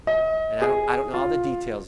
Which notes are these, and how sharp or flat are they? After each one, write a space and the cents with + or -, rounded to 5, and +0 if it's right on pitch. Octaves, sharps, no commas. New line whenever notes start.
D#5 +40
G#4 +0
F4 +10